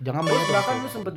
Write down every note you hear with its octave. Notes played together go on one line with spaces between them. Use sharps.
D5 B5 C#6